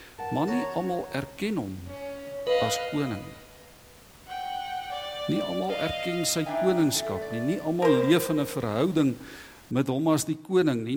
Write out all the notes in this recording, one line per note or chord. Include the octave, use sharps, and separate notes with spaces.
A#4 F#5 A5
F#4 C#5 A5 A#5
C#4
B4 D#5 F5
F#5 G5
D5
D#5 F5
A2 D4 D#4 E5 G5 G#5
A3
D5
A#4 C5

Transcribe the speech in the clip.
maar nie almal erken hom as koning nie. Nie almal erken sy koningskap nie. Nie almal leef in 'n verhouding met hom as die koning nie.